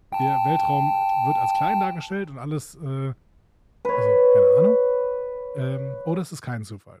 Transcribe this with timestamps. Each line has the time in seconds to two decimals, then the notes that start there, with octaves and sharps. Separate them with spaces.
0.12 G5 A5
3.85 B4 C#5